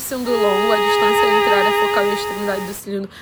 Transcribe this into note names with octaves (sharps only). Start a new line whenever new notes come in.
G#4 A#5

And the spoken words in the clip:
cilindro longo, a distância entre a área focal e a extremidade do cilindro